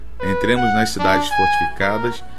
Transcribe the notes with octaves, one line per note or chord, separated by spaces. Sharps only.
B4
F#5
D4
G#5
A#4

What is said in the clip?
entremos nas cidades fortificadas